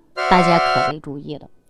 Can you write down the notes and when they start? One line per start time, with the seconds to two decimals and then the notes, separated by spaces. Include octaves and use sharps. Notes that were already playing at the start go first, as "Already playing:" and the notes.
0.17 F#4 C5 D5 E5 C6 F6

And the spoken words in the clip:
大家可得注意了，